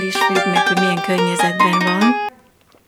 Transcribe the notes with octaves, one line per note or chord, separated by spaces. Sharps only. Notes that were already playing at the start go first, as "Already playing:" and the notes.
Already playing: D5
G4
A#5
D5 F5
G4 G#5
G5
G4 G5
G4
A#4
D#5 G#5
D#4 C6
D6
D#4
D#6
G#4 D6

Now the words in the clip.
is függ meg, hogy milyen környezetben van,